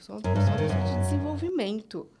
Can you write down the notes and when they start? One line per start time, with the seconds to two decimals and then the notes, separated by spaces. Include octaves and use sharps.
0.24 F#2
0.35 G2
0.47 C#3
0.58 D#3
0.69 F#2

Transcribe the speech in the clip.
eu sou uma, eu sou uma pessoa de desenvolvimento.